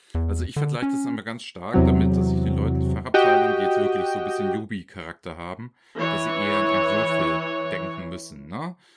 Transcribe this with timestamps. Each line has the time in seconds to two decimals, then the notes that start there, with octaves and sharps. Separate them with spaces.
0.15 E2
0.56 D3
0.82 C#4
1.74 E2 C3 F#3
3.14 F#4 G4 D#5 G5
5.97 E3 C#5